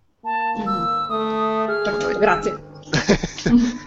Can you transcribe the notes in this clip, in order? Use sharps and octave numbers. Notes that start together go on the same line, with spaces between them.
A#3 A5
E6
A3 D#6
G#4 F6
E6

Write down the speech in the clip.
Mhm. Perfetto, grazie.